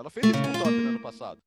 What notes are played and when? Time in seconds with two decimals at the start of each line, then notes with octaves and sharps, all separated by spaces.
0.23 A3
0.33 C#3
0.44 C#4
0.54 F4
0.65 A#3